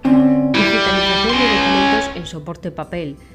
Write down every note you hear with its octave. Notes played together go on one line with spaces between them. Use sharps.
D3 C4 C#4
G3 E4 B5
C#4 C6